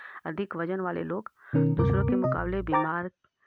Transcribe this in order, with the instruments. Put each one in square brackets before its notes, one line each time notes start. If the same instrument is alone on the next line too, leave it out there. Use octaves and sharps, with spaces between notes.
[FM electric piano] B2 D#3 C#4 A#4
D2 G2 C3 A#4 D6
B3
C3 D#5
A1
C5 G5 A#5 D6 A6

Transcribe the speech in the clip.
अधिक वज़न वाले लोग दूसरों के मुकाबले बीमार